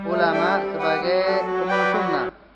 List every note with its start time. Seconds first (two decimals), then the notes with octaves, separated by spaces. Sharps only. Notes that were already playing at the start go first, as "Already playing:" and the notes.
Already playing: G3
0.10 A3
0.33 D4 A4 E5 G5
0.56 C4
0.78 G4 B4 F#5
1.01 F#3 C4
1.23 F#4 A4
1.46 F#3 F#4
1.69 B4 D5 G5
1.93 F#4